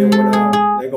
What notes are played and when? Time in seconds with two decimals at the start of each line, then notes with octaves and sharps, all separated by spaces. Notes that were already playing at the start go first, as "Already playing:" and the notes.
Already playing: G#3
0.12 A4
0.33 G#4
0.53 G#4